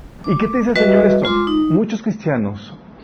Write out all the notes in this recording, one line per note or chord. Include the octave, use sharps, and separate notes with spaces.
D6
G3 F#4 B4 D#5 E5
G#3 F4 C6 D6
D#4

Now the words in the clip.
¿Y qué te dice el Señor esto? Muchos cristianos,